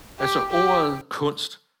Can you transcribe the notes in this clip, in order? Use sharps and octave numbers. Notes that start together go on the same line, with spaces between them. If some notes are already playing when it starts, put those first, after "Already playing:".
G4
G4